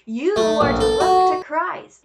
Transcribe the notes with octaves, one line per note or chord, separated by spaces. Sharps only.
A3
A#1
A4
F#4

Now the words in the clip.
You are to look to Christ.